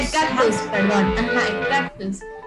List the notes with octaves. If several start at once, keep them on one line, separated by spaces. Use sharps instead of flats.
C3 C4
F2 D4
A4
F2 B4
A4
B4
F2 B4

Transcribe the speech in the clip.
El cactus, perdón, ajá, el cactus.